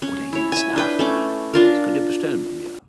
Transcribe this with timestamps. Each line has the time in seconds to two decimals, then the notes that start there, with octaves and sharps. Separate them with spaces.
0.02 C#4
0.33 E4 C#5
0.52 E5 G#5
0.76 D4 B4 G5
0.99 A3 C#4 D6
1.54 D4 F4 A#4